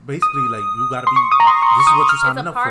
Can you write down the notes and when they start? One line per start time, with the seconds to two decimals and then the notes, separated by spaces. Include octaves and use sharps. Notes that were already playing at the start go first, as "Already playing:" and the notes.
0.22 D#6
1.07 C6
1.16 C#6
1.32 D#6
1.40 A#5
1.47 C6
1.62 C#6
1.80 C#6
1.87 D#6
2.09 F6